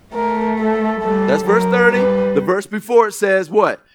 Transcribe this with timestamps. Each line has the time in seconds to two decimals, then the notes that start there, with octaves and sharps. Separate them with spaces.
0.14 A3 A#4
0.58 A4
1.02 G3 A4
1.47 F#3 A#4
1.91 G3 B4